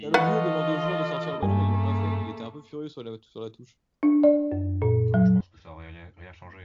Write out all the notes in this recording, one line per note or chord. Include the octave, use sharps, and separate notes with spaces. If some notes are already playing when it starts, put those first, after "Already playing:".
E3 F4 A4 B4 D5 D#5 F#5 C#6
G2 C#3 A3 A#3 G#5
D4
D5
F#2
A#2
F#3